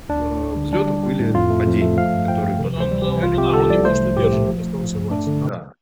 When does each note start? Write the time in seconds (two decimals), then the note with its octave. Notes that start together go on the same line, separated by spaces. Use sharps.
0.09 D2 D4
0.26 D2
0.41 D2
0.56 D3
0.72 G3 D4
0.87 G3
1.03 G3
1.20 A2
1.35 F2 F4
1.50 A3
1.66 F2
1.81 A3
1.97 F3 F5
2.13 G2
2.28 F3 G5
2.44 F3
2.60 C3
2.75 D2 C5
2.91 G3
3.02 G4
3.08 C3
3.23 C2 F4
3.38 C3 G4
3.53 C2 A4
3.70 C2 D5
3.85 A3 C5
4.01 F3
4.16 A2 G4
4.33 A3
4.48 F3
4.63 A3
4.79 F3
4.95 G2
5.10 A3 D4
5.27 D3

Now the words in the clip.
взлетов были падения, которые ну, потом... Ну, ну да, он не может удерживать, я с тобой согласен. Там да,